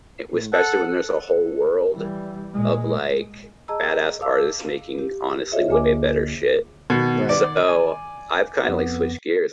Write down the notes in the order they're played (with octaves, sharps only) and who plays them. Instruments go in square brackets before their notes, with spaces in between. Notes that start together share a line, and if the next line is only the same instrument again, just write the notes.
[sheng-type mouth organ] A4 [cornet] F#5
[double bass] E3 G3
A#2 G#3
[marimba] G#4 D#5 A5 A#5 E6
F5 A5 D6 E6
G4
F4 G#4 C5 C#5 D#5 E5
D2 D3 A#3 G#5 D6
[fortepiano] B2 [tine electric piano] D#3 F#5 G#6
[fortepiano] D5
[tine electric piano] G#5
F2 B3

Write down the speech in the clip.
Mhm. especially when there's a whole world of like badass artists making honestly way better shit. right So I've kind of like switched gears.